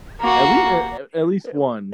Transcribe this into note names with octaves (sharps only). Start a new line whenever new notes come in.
A#3 F#4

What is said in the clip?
At least uh, at least one.